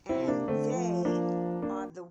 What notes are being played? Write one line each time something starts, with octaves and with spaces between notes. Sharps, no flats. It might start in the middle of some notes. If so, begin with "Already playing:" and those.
C4 E4
C3
A#3 D4
D3 A3 C4
F3
F3 A#3 D4
A#3 D4